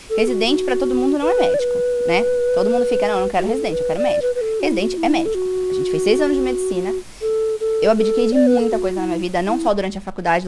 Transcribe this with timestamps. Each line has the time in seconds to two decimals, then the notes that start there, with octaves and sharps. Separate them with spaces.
0.10 A4
0.28 F#4
0.47 F#4
1.22 B4
1.54 D5
1.59 B4
3.39 F#4
3.48 A4
3.72 B4
3.97 D5
4.22 B4
4.35 B4
4.41 A4
4.60 F#4
4.71 E4
4.79 F#4
4.98 E4
5.26 A4
5.35 F#4
7.22 A4
7.60 A4
7.98 A4
8.34 D5
8.47 B4
8.60 A4
8.72 F#4
8.97 E4
9.47 E4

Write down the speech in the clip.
Residente para todo mundo não é médico, né? Todo mundo fica, não, eu não quero residente, eu quero médico. Residente é médico. A gente fez seis anos de medicina, eu abdiquei de muita coisa na minha vida, não só durante a faculdade.